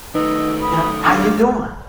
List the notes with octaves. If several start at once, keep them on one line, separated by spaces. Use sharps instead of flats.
D#3 A3 D#4 B4 D#5 E6
B5 D#6
D4 F5 D6